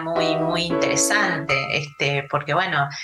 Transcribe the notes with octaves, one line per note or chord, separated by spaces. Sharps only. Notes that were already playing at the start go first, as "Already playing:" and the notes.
D#4 F#4 G4 B4 D#5 E5
C#4 E4 A4 B4 C#5
D#6 E6 C7 D7 D#7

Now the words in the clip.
muy, muy interesante, este, porque bueno,